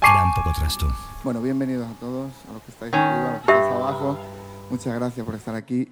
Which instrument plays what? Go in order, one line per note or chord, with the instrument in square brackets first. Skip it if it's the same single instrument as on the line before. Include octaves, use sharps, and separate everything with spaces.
[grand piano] G#5 A5 C#6 D6 C7 D#7
[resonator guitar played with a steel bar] D#3 C#4
[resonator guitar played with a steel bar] G2 [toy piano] G4 E5